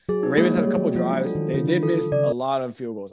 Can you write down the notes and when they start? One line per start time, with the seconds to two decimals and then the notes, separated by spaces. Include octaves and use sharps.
0.09 F#3 G#4
0.23 D#4
0.37 G#3 A#3
0.52 C#5
0.57 G3
0.67 G#4
0.77 F#3
0.82 A#3
0.95 F3 F4
1.11 D4
1.25 A4
1.35 D#3 F4
1.54 D3 F4
1.69 F4
1.83 A4
1.98 A4
2.12 C#3 D5